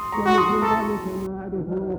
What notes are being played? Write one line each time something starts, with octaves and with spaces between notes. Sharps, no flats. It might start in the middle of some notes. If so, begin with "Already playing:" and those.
Already playing: C6 D#6
A#5 C#6
F#4
C6 D#6
A4 A#5 C#6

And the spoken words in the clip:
ومثل ذلك ما أعرفه